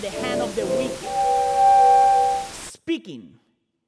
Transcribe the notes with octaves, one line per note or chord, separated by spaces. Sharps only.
C#2 G2 E4 A4 D5
F#1 B1 C3 E3 C5
B4 C#5 G5